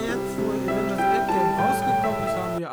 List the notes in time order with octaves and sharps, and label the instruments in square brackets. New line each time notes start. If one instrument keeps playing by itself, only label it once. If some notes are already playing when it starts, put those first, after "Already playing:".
Already playing: [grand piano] C3 E5
G3
C3
G3 E5
G3 G5
G3 A5
A2 G5
G5
A2
E5
A2
E5